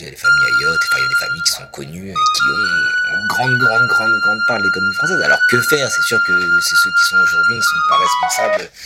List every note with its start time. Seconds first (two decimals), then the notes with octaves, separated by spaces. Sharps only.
0.24 F6
2.15 D#6
2.40 F6
2.64 F#6
3.60 F6
5.04 F#6
5.20 F#6
5.51 F6
7.43 F6
7.61 F6
7.67 D#6
7.92 C#6
8.07 B5
8.23 F#5
8.39 D#5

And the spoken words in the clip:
Il y a des familles Ayotte, enfin il y a des familles qui sont connues et qui ont une grande, grande, grande, grande part de l'économie française. Alors que faire? C'est sûr que c'est ceux qui sont aujourd'hui ne sont pas responsables